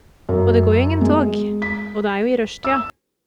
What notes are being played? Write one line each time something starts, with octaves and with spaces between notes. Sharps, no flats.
F#2
G#3
B6
E6